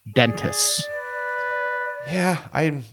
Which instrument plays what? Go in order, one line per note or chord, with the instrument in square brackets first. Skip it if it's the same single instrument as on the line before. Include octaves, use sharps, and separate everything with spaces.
[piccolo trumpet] G#4 [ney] D5
[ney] D5
D5
[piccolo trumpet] B4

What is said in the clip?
Dentists. Yeah, I.